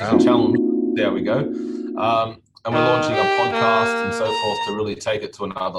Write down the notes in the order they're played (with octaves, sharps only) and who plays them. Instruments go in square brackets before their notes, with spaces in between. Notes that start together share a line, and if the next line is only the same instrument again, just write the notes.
[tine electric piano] A#3 C4 D4 D#4 F4 F#4
[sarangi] D#3
G4
A#3
A#5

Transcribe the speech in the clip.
is wow. a challenge. There we go. Um, and we're launching a podcast and so forth to really take it to another